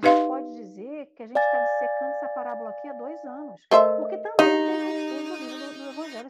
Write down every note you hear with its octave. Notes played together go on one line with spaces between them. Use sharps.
D#4 G4 B4 D#5 F5 C6
D5 F5 G#5 A6
A3 A#4 C5 D#5 E5
D#4 G4 D#5 F5